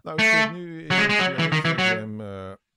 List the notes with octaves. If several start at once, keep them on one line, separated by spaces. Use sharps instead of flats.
A3
F#3
G#3
G#3
F#3
E3
D#3
E3
F#3